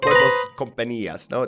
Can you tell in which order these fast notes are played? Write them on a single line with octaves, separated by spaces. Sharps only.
C5 D#5 B4 A#5 B5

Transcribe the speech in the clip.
Pueblos compañías, ¿no?